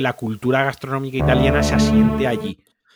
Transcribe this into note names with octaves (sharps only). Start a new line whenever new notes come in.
D2 A3